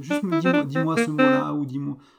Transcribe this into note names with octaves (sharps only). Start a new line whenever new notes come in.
D4
E4
C4
D4
C4
A#3
C4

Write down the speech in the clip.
juste me dis-moi dis -moi ce mot-là ou dis-moi,